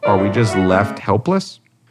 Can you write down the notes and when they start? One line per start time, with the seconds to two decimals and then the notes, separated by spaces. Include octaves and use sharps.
0.03 F4 A#4 B4 D5
0.18 A#2 A3 C4 E4 F#4 D5
0.35 A2 G3 D4 A#4 E5
0.49 F#4 E5
0.69 C#3 G#3 A3